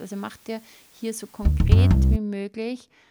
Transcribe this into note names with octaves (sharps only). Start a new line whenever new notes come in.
D2
D1
F#2
C2